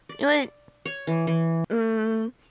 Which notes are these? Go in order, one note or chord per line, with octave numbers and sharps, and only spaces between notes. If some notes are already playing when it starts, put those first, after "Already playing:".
D5
C#5
E3
E3